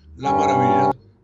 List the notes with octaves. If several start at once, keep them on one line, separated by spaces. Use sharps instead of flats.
G2 G3 C#4